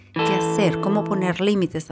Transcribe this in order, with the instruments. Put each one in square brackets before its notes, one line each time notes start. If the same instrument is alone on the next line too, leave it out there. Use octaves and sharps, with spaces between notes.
[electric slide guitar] E3 A4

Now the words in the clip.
¿qué hacer? ¿Cómo poner límites?